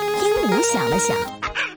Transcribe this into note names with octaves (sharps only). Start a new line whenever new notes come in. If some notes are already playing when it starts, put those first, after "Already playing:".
Already playing: G#4
A#4